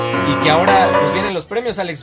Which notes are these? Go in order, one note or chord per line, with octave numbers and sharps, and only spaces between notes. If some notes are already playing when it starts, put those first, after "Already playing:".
Already playing: A#2
F#2
F#2
G2 B4 D5
C#5
G2 B4 D5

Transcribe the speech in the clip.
Y que ahora, pues vienen los premios, Alex.